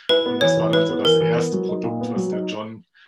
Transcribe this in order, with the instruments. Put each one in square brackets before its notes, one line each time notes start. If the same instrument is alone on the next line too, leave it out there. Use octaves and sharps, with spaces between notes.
[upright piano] E4 [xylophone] B4
[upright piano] B3
[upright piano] E3 [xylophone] C#5
[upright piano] E3
[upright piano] E4 [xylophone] B4
[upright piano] B3
[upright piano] E3 [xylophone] A#4
[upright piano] E3
B3
F#3
D#4
A#2
B3
F#3
D#4